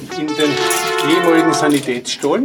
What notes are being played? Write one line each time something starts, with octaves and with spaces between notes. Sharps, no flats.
F#4
A4
F#4
F4
F#4
A4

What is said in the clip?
in den ehemaligen Sanitätsstollen.